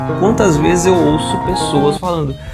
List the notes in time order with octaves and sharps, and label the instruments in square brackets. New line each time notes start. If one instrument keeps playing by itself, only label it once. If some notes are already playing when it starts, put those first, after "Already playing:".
Already playing: [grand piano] C3 G#5
D#3
F2
A#3 A#5
F3
G#5
F2
A#2 A#5
A#2
A#5
C4
C2 A#5
C2 A#5
G#5
D#3
G3 G5